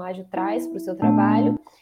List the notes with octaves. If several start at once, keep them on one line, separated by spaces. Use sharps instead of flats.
E4
A#2 A3 B3 D4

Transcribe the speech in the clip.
ágil traz para o seu trabalho.